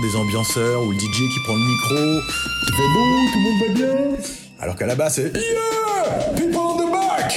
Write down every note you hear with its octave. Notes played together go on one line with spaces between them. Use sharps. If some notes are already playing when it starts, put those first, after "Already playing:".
Already playing: C6
C6
D6
D6
E6
F6
B5
A#5